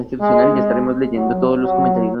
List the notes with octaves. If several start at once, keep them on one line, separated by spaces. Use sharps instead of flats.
G#3
F#3
F#3